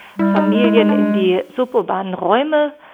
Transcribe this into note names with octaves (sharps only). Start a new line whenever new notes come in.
G3 E4
D#4
G#3
E4
D#4
D4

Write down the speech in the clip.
Familien in die suburbanen Räume